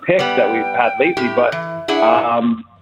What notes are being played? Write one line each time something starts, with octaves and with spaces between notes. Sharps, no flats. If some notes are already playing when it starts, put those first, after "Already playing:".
G3 B3 G5
A2 G4
E3
D4 E4 G#4 F#5